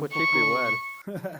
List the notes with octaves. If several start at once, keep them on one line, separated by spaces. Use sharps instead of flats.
C#6